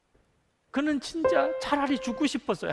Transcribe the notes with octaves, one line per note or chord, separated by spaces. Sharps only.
C5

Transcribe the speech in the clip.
그는 진짜 차라리 죽고 싶었어요.